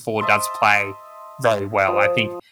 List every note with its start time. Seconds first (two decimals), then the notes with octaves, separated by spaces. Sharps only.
0.21 D#5 E5 A5 C6
1.87 F3 D#6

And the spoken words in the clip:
Four does play very well. I think